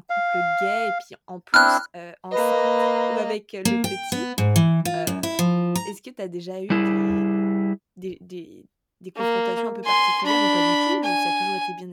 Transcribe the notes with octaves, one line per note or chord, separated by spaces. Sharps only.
F5
C4 D4 E4 F6 F#6
A#3 B4 D#5
A#3
G5
B3
G#2
E3
F4
F#2
E4
F3
A#5
G3 E4 G#4
A#3
G#5 C6
D4 B5
G#5